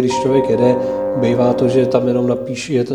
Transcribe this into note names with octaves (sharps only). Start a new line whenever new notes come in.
G2 C5 A#5